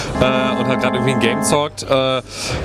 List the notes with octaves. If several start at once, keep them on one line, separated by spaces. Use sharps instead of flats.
G#3 A3 C4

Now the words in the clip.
äh, und hat gerade irgendwie ein Game zockt. Äh,